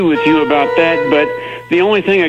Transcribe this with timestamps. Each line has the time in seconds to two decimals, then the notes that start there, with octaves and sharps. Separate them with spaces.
0.15 A#4
0.54 B4